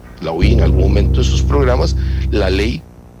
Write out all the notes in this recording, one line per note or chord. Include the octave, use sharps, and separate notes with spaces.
C2 F#2